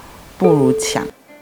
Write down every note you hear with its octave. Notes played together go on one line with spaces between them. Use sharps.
A4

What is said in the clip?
不如抢，